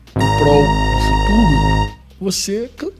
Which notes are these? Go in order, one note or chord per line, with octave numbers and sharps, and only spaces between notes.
G#1 A#5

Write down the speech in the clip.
em prol do futuro, você